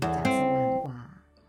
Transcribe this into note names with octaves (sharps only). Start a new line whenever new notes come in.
E2
C4